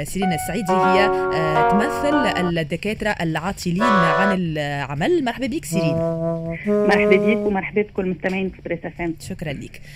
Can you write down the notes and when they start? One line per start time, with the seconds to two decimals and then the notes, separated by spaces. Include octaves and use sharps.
0.22 F#5
0.68 F#3
0.83 C#4
1.55 A#3
2.12 D4
3.81 F#4 B4 C#5 D5 E5
5.70 E3
6.65 G#3